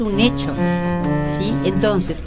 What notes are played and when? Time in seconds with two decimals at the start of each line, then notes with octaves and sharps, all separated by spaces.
0.12 C#3
0.56 F3
1.01 D3
1.44 C#3